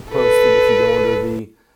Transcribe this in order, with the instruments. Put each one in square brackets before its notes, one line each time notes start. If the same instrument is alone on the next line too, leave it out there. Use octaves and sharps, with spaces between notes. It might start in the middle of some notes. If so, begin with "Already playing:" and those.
[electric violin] A4 B4